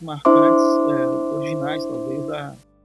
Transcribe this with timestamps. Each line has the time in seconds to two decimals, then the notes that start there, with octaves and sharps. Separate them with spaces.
0.25 D4 E4 C5 E5 C6 D6